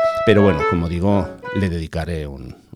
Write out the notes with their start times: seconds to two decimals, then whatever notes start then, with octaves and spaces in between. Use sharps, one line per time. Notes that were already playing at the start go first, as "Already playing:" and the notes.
Already playing: E5
0.37 G#2 G#3 C#4 C#5
0.48 B4
0.60 A4
1.07 G#2 F#3 C#4
1.43 B4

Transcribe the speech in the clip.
pero bueno, como digo, le dedicaré un